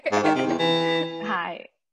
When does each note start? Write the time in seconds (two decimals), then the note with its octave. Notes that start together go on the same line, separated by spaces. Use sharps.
0.12 G#2
0.24 D#3
0.35 C3
0.47 E2
0.59 E3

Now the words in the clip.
はい。